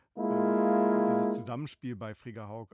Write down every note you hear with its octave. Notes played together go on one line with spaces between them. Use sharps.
G#3 A#3 E4 F4